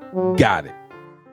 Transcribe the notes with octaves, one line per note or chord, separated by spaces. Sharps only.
F#3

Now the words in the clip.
got it?